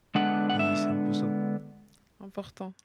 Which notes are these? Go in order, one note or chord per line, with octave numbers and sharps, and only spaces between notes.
D3 G#3 B3 D4 F#5
F#5
E5